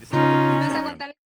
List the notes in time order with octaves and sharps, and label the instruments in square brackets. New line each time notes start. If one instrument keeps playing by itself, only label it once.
[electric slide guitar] C#3 [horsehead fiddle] C#4 [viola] D#4 [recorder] F4